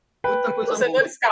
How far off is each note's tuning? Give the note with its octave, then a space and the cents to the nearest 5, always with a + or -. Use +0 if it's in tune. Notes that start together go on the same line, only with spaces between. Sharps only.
B4 +0 G5 +5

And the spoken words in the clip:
Muita coisa Torcedores, boa.